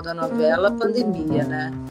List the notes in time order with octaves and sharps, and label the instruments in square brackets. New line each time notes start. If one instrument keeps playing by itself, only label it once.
[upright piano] C4
A#3
C4
A#3
G#3
F#3
D#3
C#3
C3